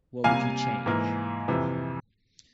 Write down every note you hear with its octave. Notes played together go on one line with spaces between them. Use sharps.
C3 G3 A#3 F5 G#5
G#2 E3 A#3
F2 C3 E3